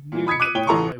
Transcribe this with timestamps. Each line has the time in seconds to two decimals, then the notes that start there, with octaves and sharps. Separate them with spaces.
0.12 A#2 E3
0.27 B5 D#6 G#6 B6 C#7
0.40 D6 F#6 D#7
0.55 A2 C#5 G5 G7
0.67 A1 E3 A4 A#5 C6 C#6